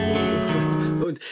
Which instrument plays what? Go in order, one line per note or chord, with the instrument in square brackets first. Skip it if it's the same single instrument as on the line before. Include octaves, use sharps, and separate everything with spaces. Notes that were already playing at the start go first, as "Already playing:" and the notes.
Already playing: [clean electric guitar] F#2 A3 [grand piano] G#4
[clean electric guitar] F#3
D#3